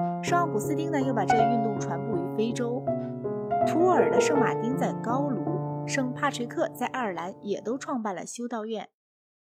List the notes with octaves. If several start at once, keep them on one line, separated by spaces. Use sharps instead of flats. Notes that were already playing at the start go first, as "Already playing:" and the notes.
Already playing: F3 F5
C#3
C#3
C#3
F#5
C#3 F5
C#3
C#3
C#3
B2 E5
G#3
F5
B2 E5
D#5
A4
G#3 A#4
B4
A#4
D3 A4
F3
D3
D3